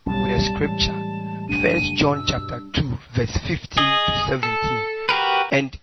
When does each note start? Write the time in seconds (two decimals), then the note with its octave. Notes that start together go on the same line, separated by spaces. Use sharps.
0.06 B1 G#2 B2 G3 C#4 A5
0.61 A2 E3 G#3 A5
1.49 F#1 F2 A3 D4 D#7
2.02 G2 B2
2.14 E6
3.78 G#4 D#5
4.43 A4
5.09 F#4 G4 A#4 B4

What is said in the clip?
with a scripture. First John chapter 2 verse 15 to 17. And